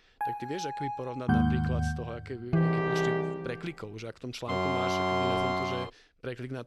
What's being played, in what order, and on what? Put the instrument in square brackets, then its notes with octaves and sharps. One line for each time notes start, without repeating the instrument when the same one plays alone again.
[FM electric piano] G#5
D#2 G#2 F#5 G6
[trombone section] C2 G#2 G4 [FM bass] E3
[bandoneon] F#2 C6